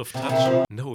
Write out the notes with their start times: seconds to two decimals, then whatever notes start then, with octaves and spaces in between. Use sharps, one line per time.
0.14 C3
0.22 C#3
0.29 C3 D#3
0.46 F3